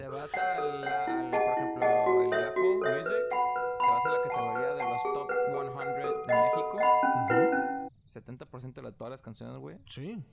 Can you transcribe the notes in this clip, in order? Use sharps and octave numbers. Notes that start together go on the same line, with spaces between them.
A4
C#5 F#5
A4
C#5 F#5
E4
G#4 D#5 F#5 A5
E4
G#4 D#5 F#5 A5
F#4
A4 C#5 E5
F#4
A4 C#5 E5
B4
F#5 B5
B4
F#5 B5
B4
F#5 A5 C#6
B4
F#5 A5 C#6
G#4
B4 F#5
G#4
B4 F#5
A4
D#5 F#5 B5
A4
D#5 F#5 B5
C#4
E4 B4 F#5
C#4